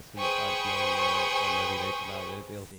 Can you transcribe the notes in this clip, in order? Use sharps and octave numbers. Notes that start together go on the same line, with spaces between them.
G#4 B4 C5 G5 C#6 D#6